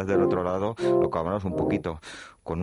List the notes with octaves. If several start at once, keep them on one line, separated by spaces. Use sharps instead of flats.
D3 G3 C4 F4
C3 G3 C4 F4
D2 C3 D#3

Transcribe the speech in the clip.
desde el otro lado, lo que hablamos un poquito, con